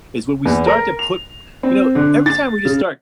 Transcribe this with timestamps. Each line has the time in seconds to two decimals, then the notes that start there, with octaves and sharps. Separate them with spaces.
0.45 E2
0.67 A#4
0.99 F7
1.63 C4
1.95 D3
2.26 A6
2.65 C#3